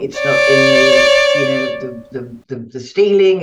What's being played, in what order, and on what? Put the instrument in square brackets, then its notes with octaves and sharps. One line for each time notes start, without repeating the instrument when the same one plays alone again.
[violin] C#5 D5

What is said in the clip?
It's not in the you know the, the the the stealing.